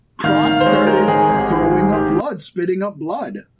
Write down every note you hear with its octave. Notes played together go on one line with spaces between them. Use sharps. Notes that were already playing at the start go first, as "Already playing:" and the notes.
D#3 F5
D#3 F5
C5
G#3 C#5
G#3 A#4
D#3 G#4
G#1
G4
D#3
G#2
D#3 G4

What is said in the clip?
Kross started throwing up blood, spitting up blood.